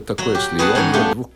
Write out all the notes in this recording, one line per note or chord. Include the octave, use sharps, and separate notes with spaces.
F#3 F#4
G4
B3 F#4 G#4 B4 F#5 A5
G#2 F#3 C#4 C#5 G#5
A3 D4 F4 G4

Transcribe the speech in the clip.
такое слияние двух